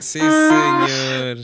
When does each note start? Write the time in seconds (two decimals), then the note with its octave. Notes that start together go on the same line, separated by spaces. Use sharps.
0.20 D#4
0.50 F4